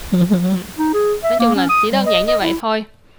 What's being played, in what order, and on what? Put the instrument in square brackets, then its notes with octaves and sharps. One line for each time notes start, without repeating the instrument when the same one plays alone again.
[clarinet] D#4
G#4
E5
A#3
C#4
D#6
G3
D#5
D#5
E4